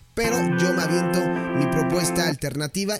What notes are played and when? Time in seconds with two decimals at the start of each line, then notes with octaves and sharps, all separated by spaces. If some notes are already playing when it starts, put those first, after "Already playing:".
0.24 F3 C4 A4 C5
0.52 G4 B4
0.80 F3 C4 F4 A4
1.36 F3 C4 E4 G4
1.92 F3 C4 F4 A4